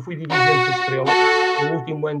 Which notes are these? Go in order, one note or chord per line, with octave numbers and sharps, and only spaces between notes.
F#4
F#4 A4